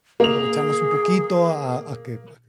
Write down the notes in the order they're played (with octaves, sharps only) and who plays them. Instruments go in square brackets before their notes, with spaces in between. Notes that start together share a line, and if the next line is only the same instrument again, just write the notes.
[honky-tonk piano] A#3 F7 [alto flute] G#4